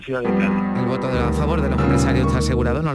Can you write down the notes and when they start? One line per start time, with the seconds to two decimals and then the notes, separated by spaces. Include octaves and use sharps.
0.25 F2 G3 B3
1.13 D2 D#3
1.78 A#2 C#3 E6
2.23 C#6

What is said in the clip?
ciudad de Cádiz. El voto a favor de los empresarios está asegurado, nos